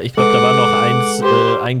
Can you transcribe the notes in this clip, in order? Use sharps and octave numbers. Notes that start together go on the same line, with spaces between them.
G#3 A4 B4 F#5 D6
G4 C5